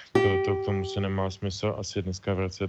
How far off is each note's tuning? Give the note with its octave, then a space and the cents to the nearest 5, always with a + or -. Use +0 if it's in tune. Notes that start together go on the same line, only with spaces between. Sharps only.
G4 -20